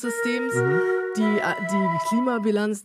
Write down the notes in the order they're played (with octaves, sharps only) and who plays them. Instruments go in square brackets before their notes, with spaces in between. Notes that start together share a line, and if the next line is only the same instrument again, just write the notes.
[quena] A#4
[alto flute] F#4
[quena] E5 [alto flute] B5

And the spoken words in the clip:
Systems. Mhm. Die, die Klimabilanz